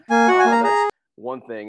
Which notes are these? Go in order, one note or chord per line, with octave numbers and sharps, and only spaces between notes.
A#3 G#5
F#4 F#5
G#5
A#3
A#5
G#4 A#5